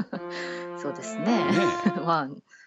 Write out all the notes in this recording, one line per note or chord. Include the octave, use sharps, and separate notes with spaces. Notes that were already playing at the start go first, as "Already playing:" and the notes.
F3
A3
F4
F4